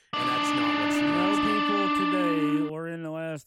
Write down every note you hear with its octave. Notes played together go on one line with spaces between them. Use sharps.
D4 D#4